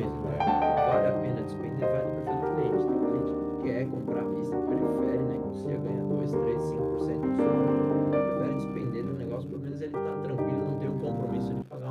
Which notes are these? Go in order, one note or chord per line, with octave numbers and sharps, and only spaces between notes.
D2
D3
G5
D2 F#5 A5
D#5 G5
D3
D5 F#5
G2 C5 D#5
D#3
G2
D#3
D#2 C5 D#5
D#3
D#2 F#5 A5
G4 A#4
D#3
F#4 A4
D#2 D4 F#4
C4 D#4
D#3
A#3 D4
D#2
D#3
G2 C4
D#3
G2 A#3 D4
D#3
D#2 D4 F#4
C4 D#4
D#3
A#3 D4
D#2 C4
D#3
G2
D3
G2
D3
D#2 A#3
D#3
D#2
D#3
G2 C4
A#3 D4
D3
C4
G2 C4
D3 C4 D#4
C2 A#4 D5
C3 D#3
C2
C3 D#3
F#2
D3
F#2
D3
G2 G4 A#4
D3
G2 D#4 G4
D3
C2
A#2
C2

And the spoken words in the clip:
isso, então. Vale a pena despender? Vai do perfil do cliente. Tem um cliente que quer comprar à vista, prefere, negocia, ganha 2, 3, 5% de desconto, prefere despender no negócio, pelo menos ele está tranquilo, não tem um compromisso de pagar